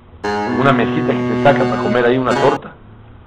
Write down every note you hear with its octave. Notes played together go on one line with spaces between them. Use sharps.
G#2
B2
B2
C#3